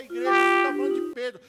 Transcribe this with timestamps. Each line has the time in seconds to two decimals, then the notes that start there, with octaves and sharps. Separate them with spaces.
0.10 F4
0.26 F4 G4
0.67 D4
0.74 G4
0.83 F4
0.91 D#4